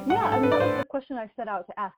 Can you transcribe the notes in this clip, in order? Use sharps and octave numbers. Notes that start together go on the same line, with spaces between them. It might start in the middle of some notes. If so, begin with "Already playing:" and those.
Already playing: G3
A2 F#5
A4
A2
A4
A2 B4
D5
A2 C5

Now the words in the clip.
I mean that was the question I set out to ask.